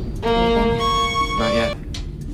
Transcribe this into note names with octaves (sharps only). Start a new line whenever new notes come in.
A#3
C#6
D5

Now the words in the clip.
Anything? Not yet.